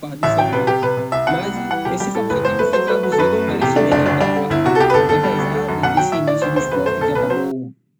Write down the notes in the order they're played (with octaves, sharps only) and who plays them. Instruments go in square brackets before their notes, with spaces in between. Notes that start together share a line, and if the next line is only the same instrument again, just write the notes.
[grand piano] A1 E5
F#3 G5
C3 B4
C3 G4
C3 B4
C3
C2 E5
C2 F#5
G3
G3
E3 F#5
B1 G4
G3 G4
A2 A4
F#1 B4
E2 C5
A3 B4
F#3 C5
A3 B4
F#3 B4
A4
F#2 B4
A3
E2
C3 G4
A3 D4
F#1 D4
D2 D4
G3 D4
D3
G1 E4
C3 F#4
A4
C2 G4
B4
G1 A4
G1 A4
G3
D2
A3
F#2
B1 F#5
F#3 G5
A2 E5
A2 D5
D2 C5
E1 C5
F#2 B4
A3 C5
B1 A4
B1 B4
F#3 C5